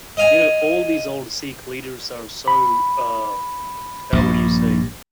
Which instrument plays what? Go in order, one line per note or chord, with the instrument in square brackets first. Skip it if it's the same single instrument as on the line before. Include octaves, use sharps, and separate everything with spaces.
[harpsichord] D#5 F5 G#5
[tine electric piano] B5
[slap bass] A#1 G2